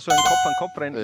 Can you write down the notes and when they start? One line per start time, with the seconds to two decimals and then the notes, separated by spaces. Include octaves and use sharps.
0.10 F#5
0.18 C6
0.26 F#5